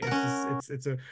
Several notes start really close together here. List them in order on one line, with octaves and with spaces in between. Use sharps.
A#4 F#5 C#4